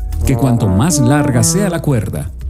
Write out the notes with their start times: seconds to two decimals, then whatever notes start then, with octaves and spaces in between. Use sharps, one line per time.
0.22 A#2
0.57 D2
0.91 D4
1.33 E3